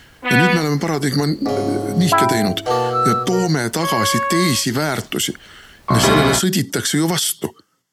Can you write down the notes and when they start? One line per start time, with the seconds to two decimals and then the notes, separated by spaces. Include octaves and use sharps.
0.24 B3
1.46 G#2 C#3
2.12 E4 G5
2.66 B2 A#3 A5
2.92 E6
3.31 A#4
3.83 C#5
5.88 B1 C6 C#6
6.03 D2 G3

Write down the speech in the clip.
Ja nüüd me oleme paradigma nihke teinud ja toome tagasi teisi väärtusi. sellele sõditakse ju vastu.